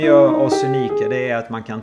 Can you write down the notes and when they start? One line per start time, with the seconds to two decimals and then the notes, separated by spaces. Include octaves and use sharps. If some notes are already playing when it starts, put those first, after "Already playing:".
0.02 E4
0.27 D#4
0.52 G4
0.89 G#4